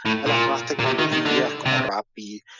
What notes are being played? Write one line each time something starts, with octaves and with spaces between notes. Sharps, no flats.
A2
A#2
A#2
C3
D#3
D#3
D3
C3